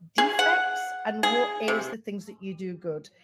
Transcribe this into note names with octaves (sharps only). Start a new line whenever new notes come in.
G#4
F#5
G#4
C3